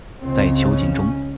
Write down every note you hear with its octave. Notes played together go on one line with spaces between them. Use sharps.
C#2 C#3 C4
C#4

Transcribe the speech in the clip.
在囚禁中，